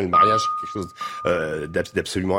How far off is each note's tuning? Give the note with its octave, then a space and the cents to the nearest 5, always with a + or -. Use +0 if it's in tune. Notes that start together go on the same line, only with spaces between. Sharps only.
D#6 -15
D#6 -45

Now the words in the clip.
et le mariage, c'est quelque chose euh, d'absolument